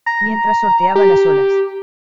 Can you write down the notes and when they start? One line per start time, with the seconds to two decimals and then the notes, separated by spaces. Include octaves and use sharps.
0.06 A#5
0.96 G4